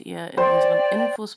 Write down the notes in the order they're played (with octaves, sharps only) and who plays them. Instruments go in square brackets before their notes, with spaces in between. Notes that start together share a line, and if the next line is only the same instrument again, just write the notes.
[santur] C5 [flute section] D5 G5